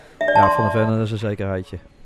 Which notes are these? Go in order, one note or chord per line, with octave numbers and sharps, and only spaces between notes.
E5
D5
A5
C6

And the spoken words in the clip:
Ja, Van der Venne is een zekerheidje.